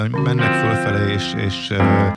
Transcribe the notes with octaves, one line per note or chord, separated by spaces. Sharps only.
D3 C#4 F#4
F3 C4
F2 G#3 C4 F4